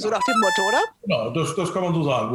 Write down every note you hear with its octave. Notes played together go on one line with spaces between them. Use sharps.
B5
F5
E6
A5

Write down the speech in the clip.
so nach dem Motto, oder? Genau, das, das kann man so sagen.